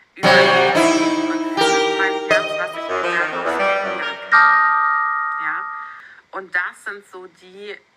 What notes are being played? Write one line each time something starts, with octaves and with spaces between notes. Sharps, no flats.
C3 F#3 G3
D#4 E4
G4 A#4
D#5
E4
F#2
F3
D#3
F2
E2
G3
F#2
A#4
A5 D6 D#6 F6 G6 A#6